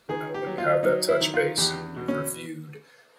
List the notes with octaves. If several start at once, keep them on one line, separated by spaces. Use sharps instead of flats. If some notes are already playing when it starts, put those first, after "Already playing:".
D#3 G#4
G4
F#3
F4
F#3 D#4
E4
D#3
F4
E2 G4
B2
C#4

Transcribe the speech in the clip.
You know, when you have that touch base and you've reviewed,